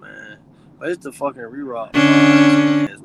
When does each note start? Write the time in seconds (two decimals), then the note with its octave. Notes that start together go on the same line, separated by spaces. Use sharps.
1.94 D3 C#4 D4